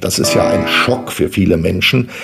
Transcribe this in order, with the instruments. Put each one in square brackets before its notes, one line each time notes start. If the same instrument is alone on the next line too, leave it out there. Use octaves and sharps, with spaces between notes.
[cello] D3 B3 [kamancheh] E4 G#4 [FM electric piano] D5